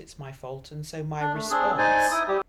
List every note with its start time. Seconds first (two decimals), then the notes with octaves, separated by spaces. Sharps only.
1.20 D4
1.34 A3
1.50 C4 D4 G#4
1.78 D#4 C5 D5 G#5
2.11 E4 D#6
2.28 G3 G4